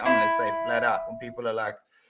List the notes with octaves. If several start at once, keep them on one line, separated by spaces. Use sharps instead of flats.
E4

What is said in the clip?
I'm gonna say flat out when people are like,